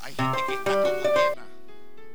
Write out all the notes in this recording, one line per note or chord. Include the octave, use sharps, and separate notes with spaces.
C3
C5
G4
G3
F#4
D5
C5